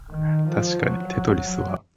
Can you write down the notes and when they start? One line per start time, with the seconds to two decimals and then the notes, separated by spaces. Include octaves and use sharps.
0.11 D#3
0.49 F3
0.87 F#3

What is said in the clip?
確かに、テトリスは。